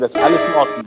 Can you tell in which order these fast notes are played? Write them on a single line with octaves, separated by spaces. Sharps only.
E4 G#4 D5 D#4